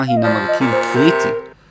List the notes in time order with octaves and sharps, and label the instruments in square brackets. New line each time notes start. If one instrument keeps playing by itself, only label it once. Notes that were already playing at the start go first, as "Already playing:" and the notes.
[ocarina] F5
D#5
[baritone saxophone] F3 [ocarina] D5
[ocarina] D#5
[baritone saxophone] A#2
[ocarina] C5
[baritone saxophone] C3 [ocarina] A#4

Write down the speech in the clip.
הינה מרכיב קריטי,